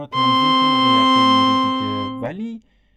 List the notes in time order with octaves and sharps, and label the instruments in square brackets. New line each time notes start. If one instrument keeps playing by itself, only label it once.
[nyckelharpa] C4 C6